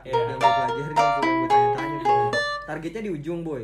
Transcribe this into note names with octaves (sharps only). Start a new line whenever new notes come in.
A#4
D5 F5 A#5
A#4
D5 F5 A#5
E4
G#4 C#5
E4
G#4 C#5
D5